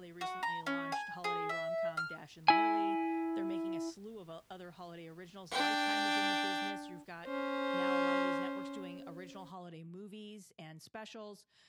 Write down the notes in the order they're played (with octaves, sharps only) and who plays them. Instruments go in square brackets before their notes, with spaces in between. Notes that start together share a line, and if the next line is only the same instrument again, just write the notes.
[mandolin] F#4
A#5
C#4
G#5
G#4
E5
F6
[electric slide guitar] E4 G#5
[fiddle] D4 G5
[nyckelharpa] C#4 C5